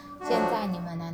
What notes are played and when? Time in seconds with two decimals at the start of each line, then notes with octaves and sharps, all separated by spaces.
0.21 F#4
0.23 D4
0.26 A3
0.29 F#3
0.32 F3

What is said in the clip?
现在你们呢？